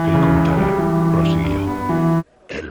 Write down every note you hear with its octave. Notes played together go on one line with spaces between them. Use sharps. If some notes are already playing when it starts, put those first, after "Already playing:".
Already playing: E3
C#3
C#2
G3
E3
E3
G2
G2
B3
E3